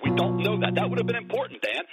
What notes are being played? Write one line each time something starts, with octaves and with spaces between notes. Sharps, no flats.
B2 F#3 F4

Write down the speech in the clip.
We don't know that. That would have been important, Dan.